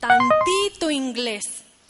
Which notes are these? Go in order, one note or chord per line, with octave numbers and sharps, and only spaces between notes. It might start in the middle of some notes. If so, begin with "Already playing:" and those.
F#5
C6
D#5
C6